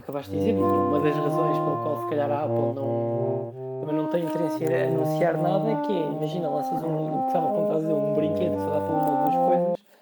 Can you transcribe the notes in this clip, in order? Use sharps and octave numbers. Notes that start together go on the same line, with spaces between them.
G2
F4
D#3
F4
A#2
A#2
A#2
A#2
C3
C3
D#4
D#4
C3
D#3
D#3
D4
D#3
C4
D#3
C4
G#3
G#3
G2
D4
C4
F3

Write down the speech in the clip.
acabaste de dizer, e uma das razões pela qual se calhar a Apple não também não tem interesse em anunciar nada, é que é, imagina, lanças um, o que estava, como estás a dizer, um brinquedo que só dá para uma ou duas coisas,